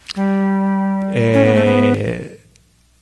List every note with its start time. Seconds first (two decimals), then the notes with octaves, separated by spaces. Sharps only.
0.16 G3
1.34 C#4
1.45 B3
1.55 A3
1.65 B3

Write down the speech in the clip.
é,